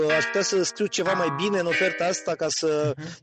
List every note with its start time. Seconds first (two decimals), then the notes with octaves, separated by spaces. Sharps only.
0.10 A#3 G4 A#4 E5 G#5 A5
1.06 C#3 E3
1.71 D#4 G4 B4 C#5 D5